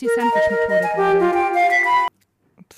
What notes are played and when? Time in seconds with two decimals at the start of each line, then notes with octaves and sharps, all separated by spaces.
0.05 A#4
0.21 A#5
0.34 D#5
0.51 A#4
0.70 D#5
0.83 G#5
0.97 G4
1.20 F4
1.34 G5
1.54 F5
1.71 B6
1.85 B5